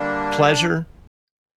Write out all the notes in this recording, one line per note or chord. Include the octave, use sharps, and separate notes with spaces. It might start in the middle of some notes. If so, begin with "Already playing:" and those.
Already playing: D3 G3 A#3 D4